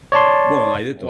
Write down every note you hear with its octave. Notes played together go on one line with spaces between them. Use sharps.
C#5 D5 A5 C6